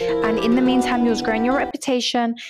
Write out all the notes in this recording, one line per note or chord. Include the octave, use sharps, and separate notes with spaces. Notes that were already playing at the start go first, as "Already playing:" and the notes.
Already playing: F3 A#4
E4
G#3
F3 G4
G#3 F#4
B3
D4
B3 E4
B3
B3
G4
G4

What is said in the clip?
and in the meantime, you was growing your reputation.